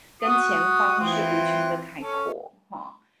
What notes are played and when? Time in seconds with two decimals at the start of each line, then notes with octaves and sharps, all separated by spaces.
0.22 F#4 D#6
1.00 E3 C4 F4
2.01 C#4 A4